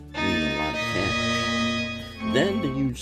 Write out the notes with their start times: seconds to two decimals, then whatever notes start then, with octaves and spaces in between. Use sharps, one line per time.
0.15 A#3 D#4 A6
0.76 A#2 D#5 G#6 B6
2.19 A3 C4 C#6